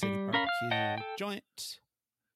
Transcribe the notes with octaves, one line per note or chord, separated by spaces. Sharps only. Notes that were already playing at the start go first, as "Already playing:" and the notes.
G3
C#4 A#4 F5 B5
F5 F6
C#5 D#5 F#5 G5 A5
A4 G5